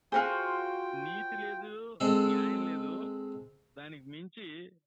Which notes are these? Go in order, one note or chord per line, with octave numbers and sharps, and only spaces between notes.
F4 F#4 G#4 C5 G5
G#3 C4 A4